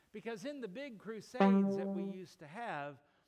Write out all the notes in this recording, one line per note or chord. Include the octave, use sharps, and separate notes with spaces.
G3